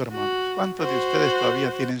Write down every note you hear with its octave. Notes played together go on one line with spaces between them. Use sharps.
F#4
F#4 C5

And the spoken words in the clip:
hermanos, ¿cuántos de ustedes todavía tienen